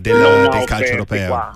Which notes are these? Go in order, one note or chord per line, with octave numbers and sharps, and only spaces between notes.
A#4